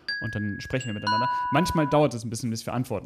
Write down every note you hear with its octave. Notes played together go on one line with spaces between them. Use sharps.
G#6
F7
B5 F#6